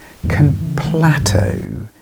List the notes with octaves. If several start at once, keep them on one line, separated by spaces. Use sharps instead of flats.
E2 G2 A#2 D#3
C#3 E3
D#3 G3 G#3
C#3 E3
A#1 G2
F#3